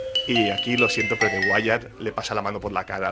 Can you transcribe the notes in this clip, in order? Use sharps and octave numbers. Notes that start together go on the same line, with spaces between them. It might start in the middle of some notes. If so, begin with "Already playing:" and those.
Already playing: C5
F#7
F5 F7
F#7
B4 E7
C7
E5 G5 B6
A#6